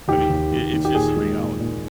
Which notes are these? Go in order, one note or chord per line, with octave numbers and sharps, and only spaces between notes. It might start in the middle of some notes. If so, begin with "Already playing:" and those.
D#2 G4
D#2
D#2
D#2
G4
A#2 G#4
G#3
A#2
A#2